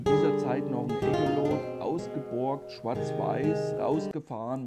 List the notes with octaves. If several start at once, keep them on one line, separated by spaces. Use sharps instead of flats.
D3 G3 G#4
G#4
B2 G#3 G4
F4
D#4
D4
C4
B2 G#3
C3 D#3 G#3
G#3
D3 G3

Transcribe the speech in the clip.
dieser Zeit noch ein Echolot ausgeborgt, schwarz-weiß, rausgefahren